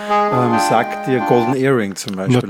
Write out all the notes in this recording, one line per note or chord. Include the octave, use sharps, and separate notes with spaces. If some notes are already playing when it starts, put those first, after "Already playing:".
Already playing: G#3
G#4
D4 F4 G#4
G5
G#3
D4 F4